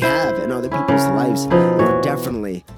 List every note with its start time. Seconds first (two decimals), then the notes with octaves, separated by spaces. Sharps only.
0.02 E4 C5
0.71 C#4 E4
0.88 C#3 A#4
1.50 B2 F3 D#4 E4
1.79 E3 F#4 C#5